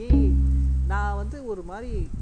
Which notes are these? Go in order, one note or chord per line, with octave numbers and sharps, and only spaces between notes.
C2 C#4